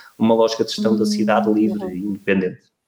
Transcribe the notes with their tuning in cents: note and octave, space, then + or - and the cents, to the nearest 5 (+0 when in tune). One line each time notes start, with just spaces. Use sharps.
G#3 +15